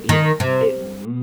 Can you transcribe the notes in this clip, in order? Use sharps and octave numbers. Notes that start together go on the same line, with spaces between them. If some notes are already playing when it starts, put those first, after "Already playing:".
D#3
C3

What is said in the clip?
Eh,